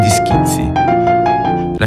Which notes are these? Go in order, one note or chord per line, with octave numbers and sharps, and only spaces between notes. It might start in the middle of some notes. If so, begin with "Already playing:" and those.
Already playing: A#2 F3 F5
F5
F2 C3 D#3 G#5
G5
A#2 F3 F5
F5
G#5
F2 D3 F3 G5